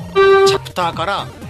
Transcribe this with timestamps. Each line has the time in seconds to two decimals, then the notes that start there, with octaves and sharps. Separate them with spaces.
0.16 G4